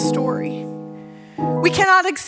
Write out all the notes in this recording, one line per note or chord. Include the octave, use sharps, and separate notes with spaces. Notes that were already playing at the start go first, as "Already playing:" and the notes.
Already playing: D#3 G#3 B3 G#5
D#3 B3 D#4 G#5
B5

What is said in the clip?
story. We cannot